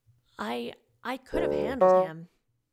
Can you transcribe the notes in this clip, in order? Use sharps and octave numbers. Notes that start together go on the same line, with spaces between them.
D2
F#3